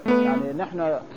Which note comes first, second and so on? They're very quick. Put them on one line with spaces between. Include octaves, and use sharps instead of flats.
A3 B3 B4